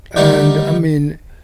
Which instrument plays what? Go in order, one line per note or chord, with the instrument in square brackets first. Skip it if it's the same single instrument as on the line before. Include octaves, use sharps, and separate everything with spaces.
[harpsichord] D3 D#3 G3 A3 D#4